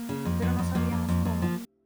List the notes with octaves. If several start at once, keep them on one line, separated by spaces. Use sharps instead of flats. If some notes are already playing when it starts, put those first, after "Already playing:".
Already playing: A#3
C#3
F2
F2
F2
F2 A#3
F2
F2
F2
F3